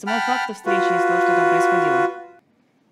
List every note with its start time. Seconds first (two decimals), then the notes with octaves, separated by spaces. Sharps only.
0.07 F#5 G5 A5 B5 F6
0.66 F4 F#4 B4